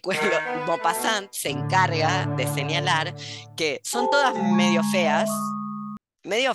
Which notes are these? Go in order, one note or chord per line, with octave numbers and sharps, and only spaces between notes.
D#3
B3
B4
A3
B2
A2 D3
G4 A4 C5 G#5 A5
D3 G#3 F#4 F5
A#5 C#6 G#6
D#5 E5 C6
C#6 D#6